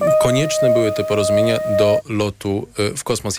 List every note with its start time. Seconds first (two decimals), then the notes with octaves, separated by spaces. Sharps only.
0.01 D5
0.07 D#5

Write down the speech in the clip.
konieczne były te porozumienia do lotu e, w kosmos.